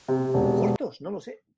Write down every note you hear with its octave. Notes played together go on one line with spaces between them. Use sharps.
C3
E1